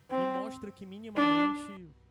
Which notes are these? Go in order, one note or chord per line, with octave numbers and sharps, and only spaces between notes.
C4
D4